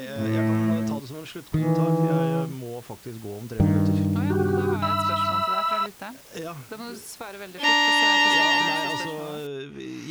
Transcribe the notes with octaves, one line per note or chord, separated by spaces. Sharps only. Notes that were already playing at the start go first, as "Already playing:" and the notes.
A2
D#3 E3
G2 D#3
F#4 G4
E5 B5 E6
D4 A#5